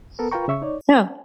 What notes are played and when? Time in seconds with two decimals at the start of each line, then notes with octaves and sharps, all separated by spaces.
0.19 B3 A4 A#4
0.32 F4 A#4 B4 G5 A#5 C#6
0.48 C#3 E5 C#6
0.62 D#4 C#5 D5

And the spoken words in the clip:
Yeah.